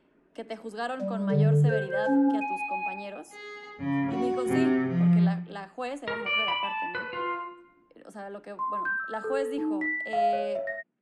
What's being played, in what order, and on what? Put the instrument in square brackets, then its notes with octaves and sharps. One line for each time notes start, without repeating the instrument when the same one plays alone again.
[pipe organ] G3
D3
C5
C#4
G#5
[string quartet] G#4
C#3
F#4
C3
F3
[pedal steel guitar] A#4
D5
B5
A5
B4
F4
[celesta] C6
G6
E6
A4
D#4
B6
F5
C#5
E5
A#6